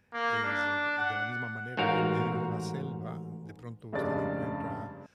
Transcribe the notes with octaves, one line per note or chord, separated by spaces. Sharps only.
A#3
D4
F#5
A1 G#2 F#4 A#4 F5
F1 G2 C#3 G#3 D5 A6